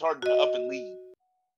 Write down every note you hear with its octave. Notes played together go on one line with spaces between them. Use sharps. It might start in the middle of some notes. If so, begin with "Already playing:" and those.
F#4 D#5